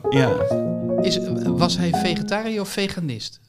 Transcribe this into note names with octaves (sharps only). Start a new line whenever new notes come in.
G#4
A#4
B4
C#5
A#2 D#5
F3
A#2
C#5
F#3 D#5
F#3
A#2
F2
F2
F2
G#3 F#5
G#3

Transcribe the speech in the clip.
ja. Is, was hij vegetariër of veganist?